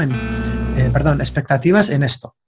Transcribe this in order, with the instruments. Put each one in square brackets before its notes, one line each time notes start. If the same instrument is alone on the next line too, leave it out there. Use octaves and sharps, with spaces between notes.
[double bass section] B1 [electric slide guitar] A#2 A3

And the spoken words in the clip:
En, eh, perdón, expectativas en esto.